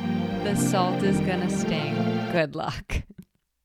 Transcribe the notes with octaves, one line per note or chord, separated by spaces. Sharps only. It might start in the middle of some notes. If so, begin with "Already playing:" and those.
Already playing: G2 F3 A#3 G5
C3 F3 A#3 D4
F2 D#3 G3
A#2 F3 A3 F5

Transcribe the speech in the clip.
The salt is gonna sting. Good luck.